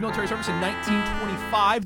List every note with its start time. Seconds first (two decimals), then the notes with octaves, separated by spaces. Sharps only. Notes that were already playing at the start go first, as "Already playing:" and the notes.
Already playing: D2
0.08 F2 F4
0.26 E4
0.34 F4
0.47 F2
0.61 E4
0.87 G#3 E4
1.13 D4
1.25 F2
1.39 E4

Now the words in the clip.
military service in 1925.